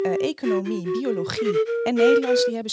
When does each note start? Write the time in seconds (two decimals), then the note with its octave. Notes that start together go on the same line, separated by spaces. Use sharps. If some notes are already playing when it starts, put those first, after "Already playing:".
Already playing: G4
0.44 F#4
0.65 F4
0.85 F#4
1.05 G4
1.36 A4
1.44 G#4
1.53 A4
1.66 A#4
1.96 A#4
2.22 A#4
2.26 B4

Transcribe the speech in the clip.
eh, economie, biologie en Nederlands, die hebben